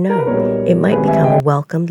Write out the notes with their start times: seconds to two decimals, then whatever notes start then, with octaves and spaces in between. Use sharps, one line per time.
0.10 A#4
0.18 B4
0.26 B1 A#2 G3 B3 A#4 C#5
0.91 G#1 G#2 G3 G#4 B4
1.07 E5 G#5
1.24 D#5 G5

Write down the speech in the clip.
know, it might become a welcomed